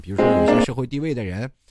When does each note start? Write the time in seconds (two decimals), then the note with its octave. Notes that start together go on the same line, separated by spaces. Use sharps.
0.18 G#3 C4
0.48 A#3 D4